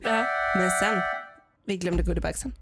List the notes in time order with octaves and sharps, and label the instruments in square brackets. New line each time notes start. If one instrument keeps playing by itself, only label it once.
[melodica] D5 E5 F#5 G5